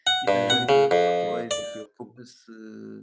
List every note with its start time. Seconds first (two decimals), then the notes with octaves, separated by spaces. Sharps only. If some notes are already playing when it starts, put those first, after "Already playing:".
0.07 F#5
0.28 G2
0.50 F#5
0.69 C#3
0.91 F2
1.51 D5